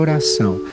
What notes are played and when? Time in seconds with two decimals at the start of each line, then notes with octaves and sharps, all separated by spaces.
0.08 F#4 A4
0.26 F#4
0.44 D4